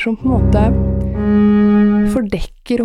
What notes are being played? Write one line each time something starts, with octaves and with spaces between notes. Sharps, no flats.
C2 F#2
G#3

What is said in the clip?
som på en måte fordekker